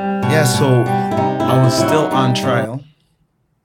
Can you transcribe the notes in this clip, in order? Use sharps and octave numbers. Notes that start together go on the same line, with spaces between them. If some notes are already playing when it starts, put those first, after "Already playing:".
Already playing: G3 C4
B2
B2
G3
E4
C3 D#4
E4
C3
E4
F#3 E4
D#4
G3 D#4
C3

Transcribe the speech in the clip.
Yeah so i was still on trial